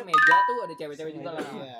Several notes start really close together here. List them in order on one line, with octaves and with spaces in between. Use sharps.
D#6 A6 G6 A#6 B5